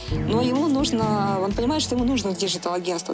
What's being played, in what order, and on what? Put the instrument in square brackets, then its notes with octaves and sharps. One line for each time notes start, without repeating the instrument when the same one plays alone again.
[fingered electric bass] G2 D3 A3 [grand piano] D#3
[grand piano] A2
A2
A2
[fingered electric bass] G2 D3 A3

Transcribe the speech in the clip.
но ему нужно, он понимает, что ему нужно диджитал-агентство.